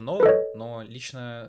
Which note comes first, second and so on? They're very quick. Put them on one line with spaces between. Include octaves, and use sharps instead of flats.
B4 A4 D#5 C#5